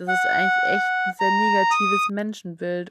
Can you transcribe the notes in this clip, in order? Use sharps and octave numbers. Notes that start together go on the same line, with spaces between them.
F#5
A#5
D#6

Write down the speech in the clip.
Das ist eigentlich echt ein sehr negatives Menschenbild